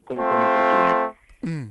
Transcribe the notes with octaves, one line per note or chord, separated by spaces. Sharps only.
A3 C4 F4